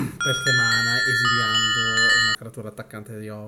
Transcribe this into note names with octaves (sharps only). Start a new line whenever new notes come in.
F6
A6
A#6
D#6
F#7
A6
A#6